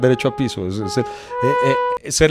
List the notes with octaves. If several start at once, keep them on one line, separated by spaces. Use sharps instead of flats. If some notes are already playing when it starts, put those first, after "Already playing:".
Already playing: G#4
G#4
B4